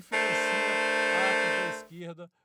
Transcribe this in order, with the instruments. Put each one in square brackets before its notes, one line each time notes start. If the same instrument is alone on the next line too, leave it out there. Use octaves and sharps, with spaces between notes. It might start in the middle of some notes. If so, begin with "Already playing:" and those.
[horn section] A3 D4 A#4 C5